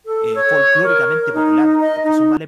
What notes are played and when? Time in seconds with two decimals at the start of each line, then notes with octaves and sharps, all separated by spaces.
0.06 A4
0.35 C#5
0.83 A#4
1.34 D#4
1.80 D#5
2.04 D#4